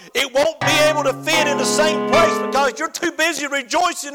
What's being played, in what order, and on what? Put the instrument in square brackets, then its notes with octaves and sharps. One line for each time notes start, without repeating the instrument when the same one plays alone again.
[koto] C#3 [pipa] F#3 G4
[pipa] F3 [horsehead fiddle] G#3 B3
[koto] A4 D5